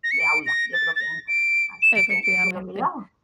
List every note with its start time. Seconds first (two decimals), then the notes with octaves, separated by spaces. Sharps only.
0.04 A#6
0.11 C#7
0.20 D7
0.46 A#6
0.73 A6
0.96 A6
1.01 A#6
1.28 D7
1.82 E7
1.96 D7
2.10 C#7
2.23 D7